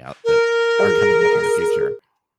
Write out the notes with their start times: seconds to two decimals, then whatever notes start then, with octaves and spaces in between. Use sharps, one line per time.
0.25 A#4
0.79 G#4